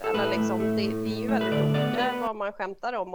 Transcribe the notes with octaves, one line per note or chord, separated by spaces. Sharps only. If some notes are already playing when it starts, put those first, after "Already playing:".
A4
A2 B4
A3
A3
A2
A2
A3
B4
D3 D5
B3 D5
B3 B4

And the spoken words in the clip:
Eller liksom, det, det, är ju väldigt olika vad man skämtar om.